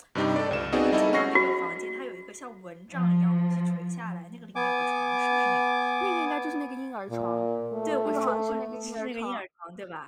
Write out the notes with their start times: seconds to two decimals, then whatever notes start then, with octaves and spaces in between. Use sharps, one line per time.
0.15 G2 C3 G3 D#4 G4
0.36 A4 D5
0.51 C#2 E7
0.72 B3 C4 D#4 F#4 G#4 D5
0.92 G3 D#4 E4 G#4 A4 D#5
1.13 C#4 F#5 C#6 A#6 C7
1.35 F#4
2.90 F3
4.56 B3 G#5 D6
7.10 A#2
7.73 A3